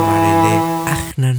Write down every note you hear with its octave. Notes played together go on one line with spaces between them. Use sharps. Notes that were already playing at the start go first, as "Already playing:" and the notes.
Already playing: E3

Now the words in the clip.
مارله اخنن